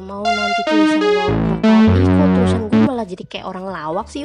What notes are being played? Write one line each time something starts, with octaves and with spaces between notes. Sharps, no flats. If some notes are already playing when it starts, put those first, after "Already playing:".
F5
D#4
G#4
A1
A3
F#2
A2